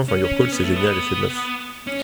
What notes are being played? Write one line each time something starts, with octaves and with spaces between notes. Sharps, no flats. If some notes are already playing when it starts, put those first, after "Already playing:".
C#4
C#4
C#4
B3
A3
B3
C#4